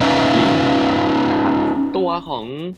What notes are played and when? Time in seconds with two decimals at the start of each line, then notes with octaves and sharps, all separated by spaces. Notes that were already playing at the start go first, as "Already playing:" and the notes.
0.01 C#4 D#4 F4 B4 E5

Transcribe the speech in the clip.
ลิงนะครับตัวของ